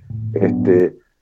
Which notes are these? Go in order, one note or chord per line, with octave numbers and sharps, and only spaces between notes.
A2
F#3 B3 D4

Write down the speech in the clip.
Este,